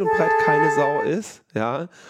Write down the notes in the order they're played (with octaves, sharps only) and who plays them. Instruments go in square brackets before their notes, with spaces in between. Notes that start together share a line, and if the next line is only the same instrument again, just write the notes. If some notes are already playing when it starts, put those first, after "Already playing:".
[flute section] G#4 A4 A5